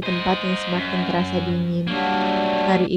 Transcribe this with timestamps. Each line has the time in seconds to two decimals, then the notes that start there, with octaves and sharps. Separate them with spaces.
0.03 C5 D#5
0.75 F#2
1.87 F#3 G3 A3 A#3 D4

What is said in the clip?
tempat yang semakin terasa dingin. Hari